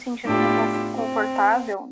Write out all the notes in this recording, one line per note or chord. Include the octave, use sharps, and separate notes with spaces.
A2 B3 D4 F4 G4 E6
C4